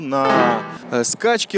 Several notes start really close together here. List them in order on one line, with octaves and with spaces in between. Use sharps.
A4 G#3 E3 G3